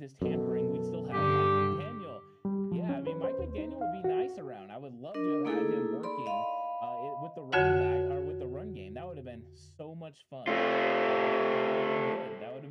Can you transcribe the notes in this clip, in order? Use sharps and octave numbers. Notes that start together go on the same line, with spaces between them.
F#2 B2 A4
G2 D3 G4
G3
F3
C#4
B4
C5
D#2
D#4
F5
F#4
D4 A#4 D#5
A3 A#3 D#4 E4 G#4 A4
D5 B5 C6
D#5 F5 B5
F2 D3 F#4 C#5 F#5
C3 A3 F4